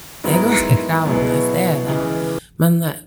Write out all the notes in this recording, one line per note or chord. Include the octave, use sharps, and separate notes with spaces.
G#2 F#3 B3 E4 A#4
B2 F#3 B3 E4 G#4
C#2 C#3 E3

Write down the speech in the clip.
det er ganske krevende. Det er det. Men